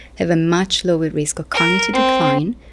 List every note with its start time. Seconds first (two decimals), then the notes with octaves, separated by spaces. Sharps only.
1.54 A#4
1.93 C4